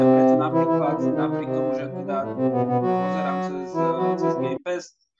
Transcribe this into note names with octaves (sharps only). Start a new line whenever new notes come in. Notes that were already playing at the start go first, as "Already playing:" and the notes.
Already playing: C3 C4
E3 E4
E3 E4
D#3 D#4
C3 C4
D#3 D#4
D#3 D#4
C3 C4
F#3
G3
A2 A3
C3 C4
B2 B3
B2 B3
F#3 F#4
E3 E4
F#3 F#4
E3 E4
C3 C4